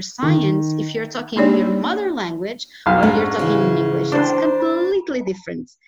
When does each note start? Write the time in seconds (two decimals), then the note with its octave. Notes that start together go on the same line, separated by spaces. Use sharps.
0.23 D#3
1.36 A#3 D4 D#4 G4 C#5 D5
2.86 B1 F5
3.03 G#2 C#4 D4
3.39 C#3 E3
4.12 D4 C5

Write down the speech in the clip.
science if you're talking your mother language or you're talking in english it's completely different.